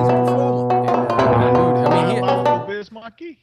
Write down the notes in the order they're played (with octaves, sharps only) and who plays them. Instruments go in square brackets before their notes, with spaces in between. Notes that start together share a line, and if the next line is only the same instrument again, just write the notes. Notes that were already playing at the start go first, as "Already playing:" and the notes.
Already playing: [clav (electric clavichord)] B2
[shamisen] E4
F#4
F#4
F4
E4
F4
[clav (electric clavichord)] C3 [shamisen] E4
[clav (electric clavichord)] B2
A#2
B2
[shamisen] F4
D4
D#4
C#4
D4